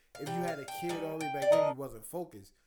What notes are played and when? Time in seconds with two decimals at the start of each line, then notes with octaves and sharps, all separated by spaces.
0.15 F5
0.26 C3 G3 G5
0.48 F5
0.68 G5
0.89 D#3 G3 G#5
1.21 G5
1.42 D5
1.52 D3 F3 A#3 D#5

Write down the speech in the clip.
if you had a kid all the way back then, you wasn't focused?